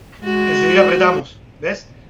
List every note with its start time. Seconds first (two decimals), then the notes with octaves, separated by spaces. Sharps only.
0.23 G#3 F#4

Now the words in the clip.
Enseguida apretamos, ¿ves?